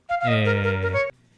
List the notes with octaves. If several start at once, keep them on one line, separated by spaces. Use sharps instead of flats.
F5
F5
D#5
A#4
A#4
A#4
C#5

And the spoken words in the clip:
Eh,